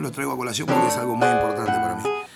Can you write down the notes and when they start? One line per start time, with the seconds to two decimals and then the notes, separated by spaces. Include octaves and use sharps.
0.68 E3 F3 C4 D4 A4 C#5
0.88 A3
1.21 G#4 C5 D5 F#5
1.66 A2 F#5
2.05 G#4